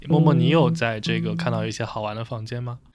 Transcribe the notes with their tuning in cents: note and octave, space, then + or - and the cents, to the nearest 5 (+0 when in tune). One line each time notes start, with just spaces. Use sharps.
E3 -5
E3 +35